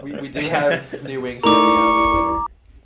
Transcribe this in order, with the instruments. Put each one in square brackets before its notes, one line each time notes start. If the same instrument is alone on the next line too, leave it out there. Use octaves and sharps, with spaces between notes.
[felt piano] A3 D#4 A#4 [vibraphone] E4 D5 [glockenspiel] A#5 D6 [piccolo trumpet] C#6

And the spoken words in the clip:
We, we do have new wings coming out this winter,